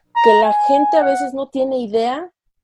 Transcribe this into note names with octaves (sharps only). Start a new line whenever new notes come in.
A#5
G#5
F#5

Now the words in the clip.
que la gente a veces no tiene idea